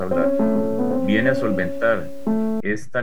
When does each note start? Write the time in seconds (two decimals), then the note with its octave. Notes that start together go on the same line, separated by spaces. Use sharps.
0.11 C4
0.22 C#4
0.39 A3
0.56 A3
0.78 B3
0.91 C4
1.25 C#4
2.27 A3